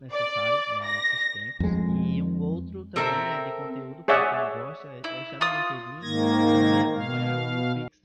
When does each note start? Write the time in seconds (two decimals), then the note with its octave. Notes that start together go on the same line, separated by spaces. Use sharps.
0.13 D5
0.85 A#6
1.60 F2 G#3
2.96 C4 A4 A#4 E5
4.08 G#4 C#5 D5 E5 F#5
5.04 E4
5.41 F4 D#6
6.02 G#2 D#3 A#3 G#6 A#6
6.94 B2 F5